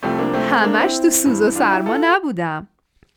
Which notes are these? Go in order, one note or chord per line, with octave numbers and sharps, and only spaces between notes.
C2 C3 F3 A3 C4
A#3 D4
A3 C4
A#3 D4
C4 E4
G2 E3
D4 F4
E4 G4
F4 A4